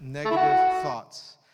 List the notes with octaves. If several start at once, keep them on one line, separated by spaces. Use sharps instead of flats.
A3
E4
F#4